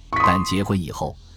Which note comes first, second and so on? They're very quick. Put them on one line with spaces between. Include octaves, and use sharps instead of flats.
C#6 B6 D#6 C6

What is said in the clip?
但结婚以后，